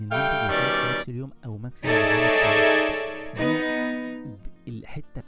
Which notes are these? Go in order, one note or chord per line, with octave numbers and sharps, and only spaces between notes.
G3 A3 F5 G5
B2 D#3 G3 C#4 D5
D#4 G#4 A4 C#5 D5 E5
B3 D#4